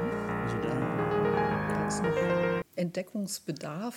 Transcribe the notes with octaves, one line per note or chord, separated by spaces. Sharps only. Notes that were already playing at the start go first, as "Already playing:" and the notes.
Already playing: A#1 A#4
G#3
A#1
G#3
D#3
A#1
D#2 G#4
G#4
G#3
A#4
D#2 G#5
G#1
G#3
G#1
G#1 A#4
C5
F3
C5
A#4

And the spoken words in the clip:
Mhm. Also da, äh, da ist noch Entdeckungsbedarf.